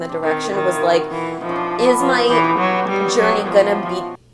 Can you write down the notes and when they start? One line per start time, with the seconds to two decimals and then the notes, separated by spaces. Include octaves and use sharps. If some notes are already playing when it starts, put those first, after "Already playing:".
Already playing: C4
0.09 D4
0.23 D#3 D#4
0.52 D#3 E4
0.68 F4
0.76 G4
0.82 F#4
0.97 F#4
1.11 E3 F4
1.26 E4
1.41 F3 D#4
1.49 C#4
1.56 D4
1.85 B3
2.00 F3 C#4
2.15 D#4
2.29 E3 G4
2.44 G4
2.58 F#3
2.88 G3
3.10 F#4
3.18 F#3 G4
3.32 F#4
3.47 F3 E4
3.61 G4
3.72 F#4
3.83 F4
3.93 F#4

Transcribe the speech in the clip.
the direction was like is my journey to be